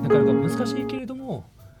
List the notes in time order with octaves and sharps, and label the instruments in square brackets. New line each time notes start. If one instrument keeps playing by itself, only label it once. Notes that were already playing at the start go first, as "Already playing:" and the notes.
Already playing: [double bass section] A#2 A#3 C#4
[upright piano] G#4